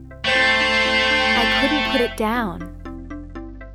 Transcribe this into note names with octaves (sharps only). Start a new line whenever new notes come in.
A3 C5 G5